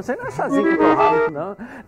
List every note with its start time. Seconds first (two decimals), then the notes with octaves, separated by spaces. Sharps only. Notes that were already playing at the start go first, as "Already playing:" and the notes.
0.49 C#4 D#5 C#6
0.62 E4 G4
0.77 D#4 G#4 A#4
0.97 G#4 E5 A5 D6
1.09 A#4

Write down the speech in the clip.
Isso aí não é chazinho tô torrado, não.